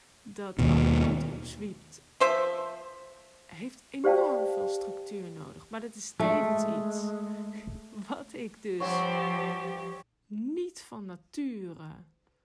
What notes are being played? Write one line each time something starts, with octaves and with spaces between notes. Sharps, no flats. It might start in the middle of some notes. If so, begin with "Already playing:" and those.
D#2 B2
F3 C5 E5
G4 C5 D5 F5 G5 A5
G#3 A3
G2 F3 C4 G4 C#5 F#5